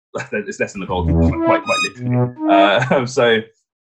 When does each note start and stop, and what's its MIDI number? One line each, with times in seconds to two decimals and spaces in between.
0.91 1.27 40
1.33 1.56 64
1.65 1.86 87
1.97 2.23 47
2.38 2.65 63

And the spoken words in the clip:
it's less than a goldfish, like quite quite literally. Uh, so